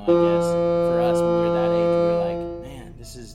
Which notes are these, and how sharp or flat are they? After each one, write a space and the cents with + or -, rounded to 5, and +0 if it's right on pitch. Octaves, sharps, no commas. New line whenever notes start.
F3 -35